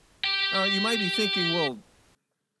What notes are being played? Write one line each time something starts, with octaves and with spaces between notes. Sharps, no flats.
G4 G5